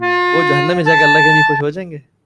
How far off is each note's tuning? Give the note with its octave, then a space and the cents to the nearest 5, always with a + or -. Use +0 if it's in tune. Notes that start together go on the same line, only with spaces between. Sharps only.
F4 +35
A5 -5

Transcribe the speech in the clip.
وہ جہنم میں جا کے اللہ کے نبی خوش ہو جائیں گے؟